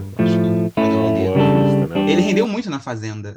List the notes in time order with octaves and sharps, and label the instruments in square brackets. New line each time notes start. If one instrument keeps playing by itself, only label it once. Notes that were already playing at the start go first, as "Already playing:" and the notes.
[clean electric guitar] A2 F3 A3
A3 C#4 E4
C#3 G3 D4 A4
G3 D4 G4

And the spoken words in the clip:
eu acho que pode É uma render. boa vista, né? Uma Ele boa rendeu muito na Fazenda.